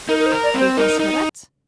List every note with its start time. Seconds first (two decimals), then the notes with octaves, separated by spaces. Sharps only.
0.09 D#4 A#4
0.20 A#4
0.26 C5
0.32 A#4
0.44 D5
0.54 C4
0.60 C5
0.77 D#4 A#4
1.00 D#4